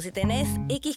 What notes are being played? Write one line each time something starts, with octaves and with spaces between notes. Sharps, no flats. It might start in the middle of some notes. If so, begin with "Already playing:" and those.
F#1 G#3
C#3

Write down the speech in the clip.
si tenés X